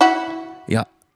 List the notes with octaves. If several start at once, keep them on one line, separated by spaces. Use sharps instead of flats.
E4 F#4